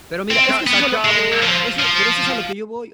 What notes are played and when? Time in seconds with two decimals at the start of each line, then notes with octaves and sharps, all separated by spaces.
0.31 C4
0.67 B3
1.05 G#3
1.42 F3
1.79 F3